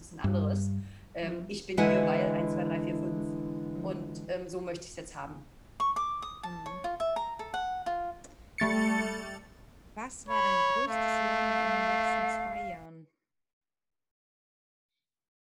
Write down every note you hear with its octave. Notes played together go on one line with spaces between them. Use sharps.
G2
D3 E3 G#3 E4 F#5 G#5
C#6
D6
D#6
A5
C#5
F4
E5
A#5
A4
F#5
F4
G3 A3 A6 C#7
C#5 B5
A3 F5